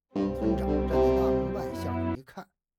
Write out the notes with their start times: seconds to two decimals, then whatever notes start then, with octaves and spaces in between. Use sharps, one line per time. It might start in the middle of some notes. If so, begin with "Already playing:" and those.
0.15 C2 G2 B2 G3 C4
0.41 A2
0.67 D3
0.92 C3
1.70 F#2 F#3 B3 E4